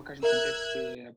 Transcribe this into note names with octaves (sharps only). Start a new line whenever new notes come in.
A#4 E5 E6 F#6 G#6